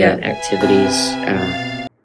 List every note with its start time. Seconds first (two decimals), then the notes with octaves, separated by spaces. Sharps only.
0.25 B4 E5 G#5
0.61 C3
1.33 B2 F5 A6